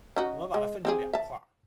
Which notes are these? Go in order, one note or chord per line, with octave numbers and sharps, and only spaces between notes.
C#4 D#4 F#4
G#3
C4 G4 G#4
E5 A5